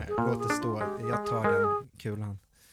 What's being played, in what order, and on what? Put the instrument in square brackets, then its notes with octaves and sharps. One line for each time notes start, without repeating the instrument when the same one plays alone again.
[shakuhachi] G#4
[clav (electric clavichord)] A#2 [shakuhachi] A#4
[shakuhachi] G4
G#4
[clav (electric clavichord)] D4
[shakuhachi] F4
[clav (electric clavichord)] G#3 [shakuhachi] G4
[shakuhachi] G#4
[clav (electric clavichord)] G#3
[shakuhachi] G#4
[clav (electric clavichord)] G#3 [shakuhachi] A#4
[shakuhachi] G#4